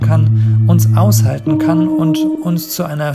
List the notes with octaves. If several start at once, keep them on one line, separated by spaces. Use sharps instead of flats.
A2
D#4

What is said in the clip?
kann, uns aushalten kann und uns zu einer